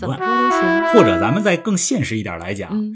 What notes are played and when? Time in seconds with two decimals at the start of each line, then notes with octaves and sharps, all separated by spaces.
0.20 F#4
0.51 E4
0.81 E4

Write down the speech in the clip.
怎么说都行。或者咱们再更现实一点来讲，